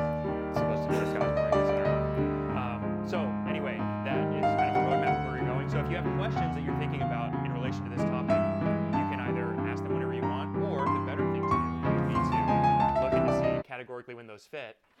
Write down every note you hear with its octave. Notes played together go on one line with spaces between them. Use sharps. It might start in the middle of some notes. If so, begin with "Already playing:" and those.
Already playing: D#2 D5
D#3 G3
D#2 D5
D#3 G3
D2 D5
D#5
D3 G3 D5
D5
D2 D#5
D3 G3
G#2
F3 G#3
G#2
F3 G#3
G#2
D#3 G3
G#2 F5
F#5
D#3 G3 F#5
F5
D2 F#5
C#3 F#3
D2
C#3 F#3
E2 F#5
C#3 F#3
E2 F5
C#3 F#3
G2
E3 G#3
G2 E5
E3 G#3
G2 A5
E3 G3
G2
E3 G3
G2 A#5
E3 G3
B5
G2 C6
E3 G3
C6
E2 C#6
C#3 F3 G#3
E2 C6
A5
C#3 F3 G#3 G#5
G#5
C#2 A5
E5
C3 E3 G3 E5
D5
D#5